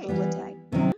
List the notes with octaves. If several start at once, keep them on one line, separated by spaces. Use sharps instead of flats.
E3 G3 B3
C3 D#3 F#3